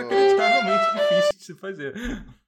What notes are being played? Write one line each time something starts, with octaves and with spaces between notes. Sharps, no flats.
G4
F5
E5
D5